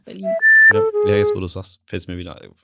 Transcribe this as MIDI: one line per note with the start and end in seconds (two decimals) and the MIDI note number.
0.24 0.37 76
0.41 0.71 93
0.73 0.89 69
0.93 1.32 68